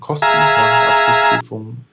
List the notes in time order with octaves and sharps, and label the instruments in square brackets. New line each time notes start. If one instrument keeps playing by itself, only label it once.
[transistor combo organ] G#4 E5 F5 G#5 A#5